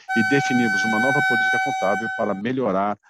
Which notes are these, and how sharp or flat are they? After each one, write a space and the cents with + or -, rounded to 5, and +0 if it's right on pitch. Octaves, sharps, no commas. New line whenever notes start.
F#5 +45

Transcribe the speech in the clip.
e definimos uma nova política contábil para melhorar